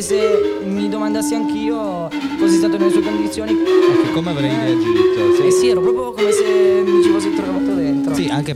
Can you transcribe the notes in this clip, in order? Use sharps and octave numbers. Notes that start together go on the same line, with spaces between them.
G4
A4
G#4
D#4
D4
D4
C#4
D4
E4
F4
E4
D#4
E4
F#4
F4
E4
D#4
D4
D4
D#4
E4
F4
F#4
F4
F#4
G#4
A4
G4
F#4
F4
E4
D#4
D4
C#4
C#4
D4